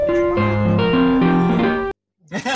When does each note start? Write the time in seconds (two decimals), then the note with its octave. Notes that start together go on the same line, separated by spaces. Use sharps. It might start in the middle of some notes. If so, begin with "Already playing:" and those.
Already playing: D5
0.09 F4
0.37 G#2 C5
0.65 F3
0.79 A#4
0.93 C4
1.21 F3 G4
1.49 A#3
1.59 F4
1.63 G4